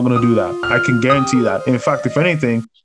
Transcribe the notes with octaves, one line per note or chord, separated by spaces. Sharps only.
F4 D#6
F6
G4 D#6
A#4
G#4
C5
D5
D#5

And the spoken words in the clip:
going to do that. I can guarantee that. In fact, if anything,